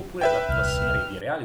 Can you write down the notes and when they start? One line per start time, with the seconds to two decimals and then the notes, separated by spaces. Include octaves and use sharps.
0.21 B4 E5 G5
0.49 D#1 C2 F6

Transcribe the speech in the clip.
oppure la tua serie di reali